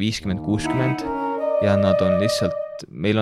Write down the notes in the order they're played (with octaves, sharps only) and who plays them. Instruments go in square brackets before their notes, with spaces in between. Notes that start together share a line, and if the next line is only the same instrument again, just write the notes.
[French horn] D#2
[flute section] D#4 E4 F#5
[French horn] C#4 [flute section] A#4
[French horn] D5 [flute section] D#5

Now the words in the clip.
viiskümmend, kuuskümmend ja nad on lihtsalt, meil